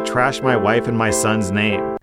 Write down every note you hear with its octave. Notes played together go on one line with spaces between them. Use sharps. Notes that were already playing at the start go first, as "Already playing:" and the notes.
Already playing: A3 E4 G4 C5
A3 E4 G4 C5
A3 E4 G4 C5
A3 E4 G4 C5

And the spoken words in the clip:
trash my wife and my son's name.